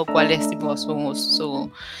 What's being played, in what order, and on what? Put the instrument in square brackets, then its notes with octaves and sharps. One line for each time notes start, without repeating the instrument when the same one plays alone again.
[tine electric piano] A3 D4 D#5 A#5 E6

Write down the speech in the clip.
o cuál es tipo su, su